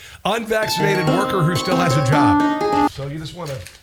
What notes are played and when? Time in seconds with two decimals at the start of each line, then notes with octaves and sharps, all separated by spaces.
0.63 A5
0.80 D#3
0.95 C#6
1.07 C4
1.55 C#6
1.71 C4
1.90 C#5
2.12 D4
2.40 D#4
2.61 G#4
2.72 D4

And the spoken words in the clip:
unvaccinated worker who still has a job. So you just want to